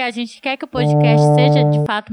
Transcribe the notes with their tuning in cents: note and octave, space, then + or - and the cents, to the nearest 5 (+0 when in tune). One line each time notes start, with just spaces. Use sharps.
D3 +15